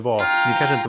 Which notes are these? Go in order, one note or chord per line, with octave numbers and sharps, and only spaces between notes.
F4 G5 A#5 F6